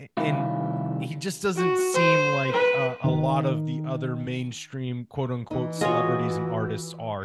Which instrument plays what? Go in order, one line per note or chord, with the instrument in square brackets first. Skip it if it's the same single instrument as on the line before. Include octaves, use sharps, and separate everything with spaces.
[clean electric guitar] C2 D#3 E4 F4
[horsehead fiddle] F#4
C5
B4
[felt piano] D#3
[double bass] E3 [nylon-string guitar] D#4
[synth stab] F4 [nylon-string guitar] F#4 G#4 [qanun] C#5 D#5